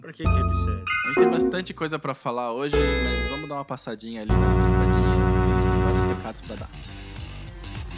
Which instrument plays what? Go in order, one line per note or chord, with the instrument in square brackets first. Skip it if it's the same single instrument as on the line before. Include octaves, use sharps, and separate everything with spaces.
[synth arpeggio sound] B1 F2 A3 D#6
D#6 F6 F#6 C7 D#7
A#3 C4 F4 F#4
[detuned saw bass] B1 [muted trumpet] G#4 [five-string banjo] A4 B4
[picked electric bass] A#1 [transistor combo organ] F#2